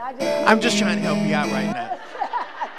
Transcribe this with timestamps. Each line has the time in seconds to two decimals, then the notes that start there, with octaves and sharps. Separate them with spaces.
0.20 D2 D3 A3 E4
0.61 C3 E3 G#3
1.02 C3 E3 G#3
1.43 G#2 E3 A3 E4